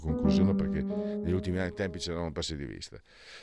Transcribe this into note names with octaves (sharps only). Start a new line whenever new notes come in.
B3
G3
G#3